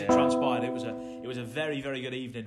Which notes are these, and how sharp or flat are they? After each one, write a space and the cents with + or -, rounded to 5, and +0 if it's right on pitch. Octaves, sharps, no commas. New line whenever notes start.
B3 +45 E4 +0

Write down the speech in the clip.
Yeah. it transpired, it was a it was a very very good evening